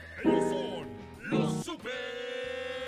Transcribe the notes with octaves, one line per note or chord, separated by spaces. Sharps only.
E3 G3 B3 D#4 G#4
D#3 F#3 A3